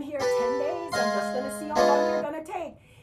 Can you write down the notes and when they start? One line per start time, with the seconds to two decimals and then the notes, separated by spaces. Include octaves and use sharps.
0.20 G4 A4 B4
0.92 G#3 D#5 F5 C6
1.76 G#3 B3 F4 A4 D#5